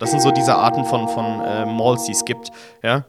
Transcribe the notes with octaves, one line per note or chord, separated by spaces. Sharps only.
A#3 E4 F#4 G5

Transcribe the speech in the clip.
Das sind so diese Arten von, von äh, Malls, die es gibt. Ja?